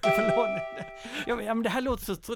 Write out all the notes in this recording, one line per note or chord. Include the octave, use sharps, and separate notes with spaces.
G4 E5